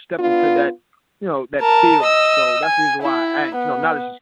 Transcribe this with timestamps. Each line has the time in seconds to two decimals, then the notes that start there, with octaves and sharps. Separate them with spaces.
0.18 B3 D4 F4
1.61 A#4 A5
2.03 D#5 E6
2.65 G#5
3.03 E4
3.55 B3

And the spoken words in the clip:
stepped into that you know that field. So that's the reason why I asked. You know, knowledge is